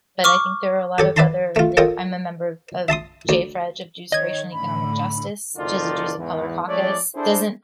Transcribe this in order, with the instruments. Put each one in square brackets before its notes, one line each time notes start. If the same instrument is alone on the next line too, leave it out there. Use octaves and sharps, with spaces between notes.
[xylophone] C#6 D6 F6
[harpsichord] G4 A4 C#5
B4 D5 E5 A5 A#5 C6
A3 F4
F4 A4 A#4 C#5 D#5 G5
E5 A5 C6 D#6
D2
[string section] D#3 [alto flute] C#5 [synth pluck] D#5 G#6
[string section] A2 D3 [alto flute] B5
[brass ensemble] F#1 F#2 D#3 F4 A4 D5
E2 G#2
F3 G#3 A3 C#4 C#5 D5
D4 E4 G#4 A4 C5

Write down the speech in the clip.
But I think there are a lot of other, you know, I'm a member of, of JFREJ of Jews for Racial and Economic Justice, which is a Jews of Color caucus, doesn't